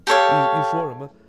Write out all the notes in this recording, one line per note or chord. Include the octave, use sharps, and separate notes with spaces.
G4 A4 C#5 F5